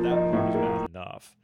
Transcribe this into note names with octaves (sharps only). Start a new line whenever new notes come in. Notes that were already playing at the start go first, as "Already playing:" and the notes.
Already playing: F3 A#3
D#4
A2
A#3